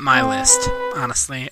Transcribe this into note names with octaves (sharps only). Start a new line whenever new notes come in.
C4
B4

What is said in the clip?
my list, honestly,